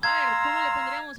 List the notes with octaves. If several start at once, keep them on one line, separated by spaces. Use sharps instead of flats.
F5 A#5 C6 E6 G#6